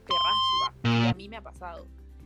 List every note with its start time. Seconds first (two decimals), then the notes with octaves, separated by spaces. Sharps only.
0.11 C6
0.85 A#2